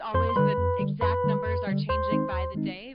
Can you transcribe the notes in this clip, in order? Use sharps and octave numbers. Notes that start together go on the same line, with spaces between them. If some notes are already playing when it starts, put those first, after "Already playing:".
F2 C5 C6
C6
D3 G3 B4 B5
F2
D3 G3
F2 B4 B5
D3 G3
F2
D3 G3
D#2 C5 C6
D#3 G#3 C4 D#4
D#2
D#3 G#3 C4 D#4